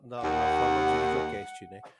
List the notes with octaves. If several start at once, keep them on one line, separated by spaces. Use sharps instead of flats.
D#2 F#5